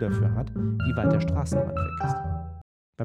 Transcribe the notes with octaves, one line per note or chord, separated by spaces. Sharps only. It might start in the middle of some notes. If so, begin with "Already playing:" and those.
Already playing: A1 G6
A2 G3
A1
A2 G3
E2 F6
C#3 E3 G3 C#4
E2
C#3 E3 G3 C#4
E2 E6
C#3 G3 G5
E2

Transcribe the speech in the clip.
dafür hat, wie weit der Straßenrand weg ist. Bei